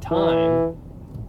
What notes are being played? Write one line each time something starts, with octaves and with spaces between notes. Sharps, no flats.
E3